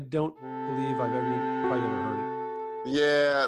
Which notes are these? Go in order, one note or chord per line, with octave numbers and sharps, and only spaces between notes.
C3 A4
F#4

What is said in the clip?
don't believe I've ever probably ever heard it. Yeah,